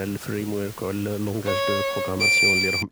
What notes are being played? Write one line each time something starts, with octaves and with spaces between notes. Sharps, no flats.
C#5
D7